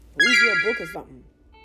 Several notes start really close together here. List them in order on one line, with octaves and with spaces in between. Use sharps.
G#6 C7 F6 B6 D7